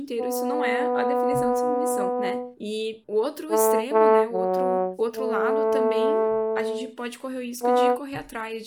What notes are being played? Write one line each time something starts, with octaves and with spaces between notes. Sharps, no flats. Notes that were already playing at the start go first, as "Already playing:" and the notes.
B3
A3
A3
F#3
A3
B3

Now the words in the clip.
inteiro. Isso não é a definição de submissão, né? E o outro extremo, né? O outro, outro lado também a gente pode correr o risco de correr atrás,